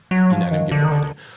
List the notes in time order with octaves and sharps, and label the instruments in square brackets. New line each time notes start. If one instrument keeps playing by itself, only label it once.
[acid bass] F#3
F3
D#3
D3
D#3
D3